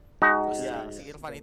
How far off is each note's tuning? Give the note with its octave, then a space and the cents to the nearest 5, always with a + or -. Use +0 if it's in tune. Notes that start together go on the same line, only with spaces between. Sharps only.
G#3 +0 D#4 +0 F#4 +25